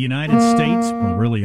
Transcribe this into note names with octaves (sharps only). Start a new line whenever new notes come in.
A#3
A#3